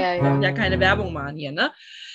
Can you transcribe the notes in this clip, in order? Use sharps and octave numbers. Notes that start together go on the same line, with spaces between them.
C#3
E2 B2